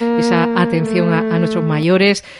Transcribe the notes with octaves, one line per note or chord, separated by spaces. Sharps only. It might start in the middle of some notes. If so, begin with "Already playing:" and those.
Already playing: A#3
A3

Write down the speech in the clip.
esa atención a, nuestros mayores?